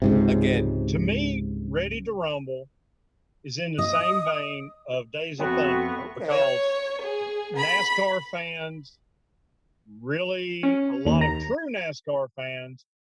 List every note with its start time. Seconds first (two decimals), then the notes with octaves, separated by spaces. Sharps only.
0.02 C#2 G#2 C3
3.79 D#5 D#6
5.39 F2 A3 B3 C4 F#4 C#6
6.30 C#5
7.02 G#4
7.57 B5
10.63 C#4
11.05 D#2
11.21 A#5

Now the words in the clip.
again. To me, Ready to Rumble is in the same vein of Days of Thunder Okay. because NASCAR fans, really a lot of true NASCAR fans,